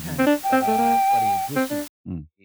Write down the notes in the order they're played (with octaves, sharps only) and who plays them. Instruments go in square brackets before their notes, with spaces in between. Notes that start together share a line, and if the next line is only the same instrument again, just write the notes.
[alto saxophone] C4
D4
[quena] G5
[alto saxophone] C4
[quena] G5
[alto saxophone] A3
A#3
C4
D4